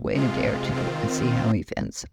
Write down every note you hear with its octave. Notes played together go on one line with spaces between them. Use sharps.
C3 G#3 F4
D#3 C4 F4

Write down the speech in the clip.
wait a day or two and see how events